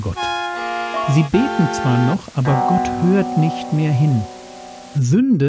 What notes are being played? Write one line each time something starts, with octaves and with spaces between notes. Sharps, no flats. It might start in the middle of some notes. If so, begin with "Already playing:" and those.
F4 G#5
A#3 G#4
E5 A#5 C#6
A3 F4 G4
B2 F#3 G3 C4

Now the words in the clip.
Gott. Sie beten zwar noch, aber Gott hört nicht mehr hin. Sünde